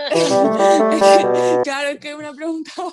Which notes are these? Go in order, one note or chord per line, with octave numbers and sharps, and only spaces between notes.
E3
G3
A3
G3
A3
G3
B2